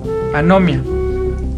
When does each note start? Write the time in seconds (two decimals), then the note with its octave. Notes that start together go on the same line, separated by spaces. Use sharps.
0.05 A4
0.63 E4
0.84 F#4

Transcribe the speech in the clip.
anomia